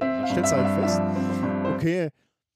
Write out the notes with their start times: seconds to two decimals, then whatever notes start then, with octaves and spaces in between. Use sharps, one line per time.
0.01 C4 E5
0.23 F5
0.30 G2
0.43 E5
0.58 G2
0.65 E5
0.83 E5
0.86 F3 D5
1.15 C4
1.30 C5
1.43 G2
1.65 C5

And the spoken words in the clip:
Und dann stellst du halt fest, okay,